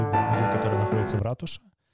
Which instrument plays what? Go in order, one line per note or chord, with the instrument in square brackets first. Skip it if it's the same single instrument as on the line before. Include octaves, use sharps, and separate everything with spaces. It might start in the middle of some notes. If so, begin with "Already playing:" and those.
Already playing: [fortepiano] D3
A1 A5
G2
A3
F#3
C#2